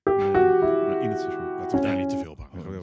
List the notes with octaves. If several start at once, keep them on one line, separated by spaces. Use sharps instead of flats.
G4
F#4
E4
C#4